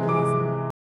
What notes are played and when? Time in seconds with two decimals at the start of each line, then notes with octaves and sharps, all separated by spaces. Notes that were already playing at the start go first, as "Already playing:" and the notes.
Already playing: C3 E3 G#3
0.09 D6